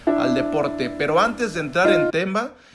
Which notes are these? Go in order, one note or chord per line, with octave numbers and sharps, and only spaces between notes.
D4 E4
D#4 F4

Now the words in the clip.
al deporte. Pero antes de entrar en tema,